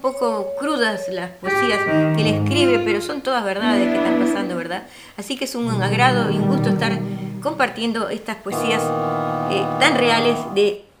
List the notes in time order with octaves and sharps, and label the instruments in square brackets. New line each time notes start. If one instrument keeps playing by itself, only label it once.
[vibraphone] C#5
[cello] G4
D#3
G#2
F4
[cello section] B3 D4 E4
[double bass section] B2 D#3 G3
[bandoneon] A#2 D#3 E3 B3